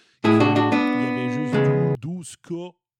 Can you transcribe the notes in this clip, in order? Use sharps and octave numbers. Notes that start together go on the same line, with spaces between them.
A2 G#3 E4 G#4
D4 F#4
D4 F#4
B3 D4
E2 C#3 G#3